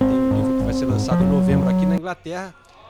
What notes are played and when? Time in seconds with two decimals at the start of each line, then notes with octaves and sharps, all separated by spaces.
0.01 G#1 C4
0.31 G#2
0.60 G#1
0.90 G#2
1.11 F3
1.19 F#1 F#3
1.50 F2 C#3